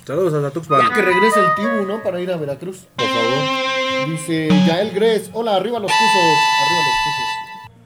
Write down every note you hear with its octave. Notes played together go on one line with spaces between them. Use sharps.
D#6
B3
B5
D#5
C#5
C4
D#3 F#3 G#5
A5 B5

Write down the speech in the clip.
Saludos a Tuxpan, Ya que regrese el Tibu, ¿no? Para ir a Veracruz. por favor. Dice Yael Gres, hola, arriba los tuzos, arriba los tuzos.